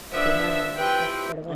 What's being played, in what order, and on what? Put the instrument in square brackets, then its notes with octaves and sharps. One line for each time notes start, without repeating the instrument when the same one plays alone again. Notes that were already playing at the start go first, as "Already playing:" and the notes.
[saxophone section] D3 F3 B3 D4 [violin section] E5
[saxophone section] F3 C4 E4 G4 B4 [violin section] G5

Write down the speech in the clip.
Tu mami, no sé, perdón.